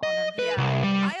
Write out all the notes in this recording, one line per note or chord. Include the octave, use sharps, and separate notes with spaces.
D#5
B4
C2
G3